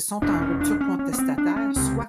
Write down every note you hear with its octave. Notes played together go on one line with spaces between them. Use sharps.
F1 E2 B2 D4
C#4
D4
C#4
C#4
B3
C4
D4
C#4
C#2 C3 C4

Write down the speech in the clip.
sont en rupture contestataire, soit